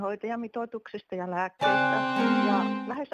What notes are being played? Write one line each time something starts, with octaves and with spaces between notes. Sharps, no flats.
C#3 C4 D5 G#5 F#6
G#3 B3 A#4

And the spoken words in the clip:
hoitajamitoituksesta ja lääkkeistä. Ja lähes